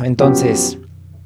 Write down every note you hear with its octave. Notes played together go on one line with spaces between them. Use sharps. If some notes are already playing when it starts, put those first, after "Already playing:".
F3 F#3 B3 C#4 G4